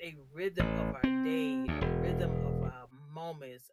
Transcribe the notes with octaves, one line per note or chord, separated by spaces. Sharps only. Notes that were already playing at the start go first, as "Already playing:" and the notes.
A1
C4
D2
E1